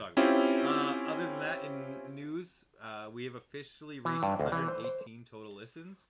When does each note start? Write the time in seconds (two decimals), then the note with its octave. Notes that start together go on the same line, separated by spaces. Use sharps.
0.17 C4 C#4 E4 F4 G4
4.05 E3
4.23 G2
4.40 D2
4.52 E3
4.68 C5
4.84 C5